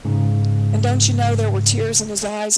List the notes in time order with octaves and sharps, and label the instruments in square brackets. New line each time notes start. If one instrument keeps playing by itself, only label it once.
[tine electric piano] G#2 C#3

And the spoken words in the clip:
And don't you know there were tears in his eyes?